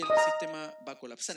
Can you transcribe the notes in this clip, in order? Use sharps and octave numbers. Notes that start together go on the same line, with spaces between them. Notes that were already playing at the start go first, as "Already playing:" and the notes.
D#6
D#5
A#5